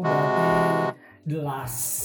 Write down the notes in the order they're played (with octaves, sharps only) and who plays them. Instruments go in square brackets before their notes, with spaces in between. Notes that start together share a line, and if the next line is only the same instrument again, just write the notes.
[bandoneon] C3 G#3 F#4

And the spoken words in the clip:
berarti jelas.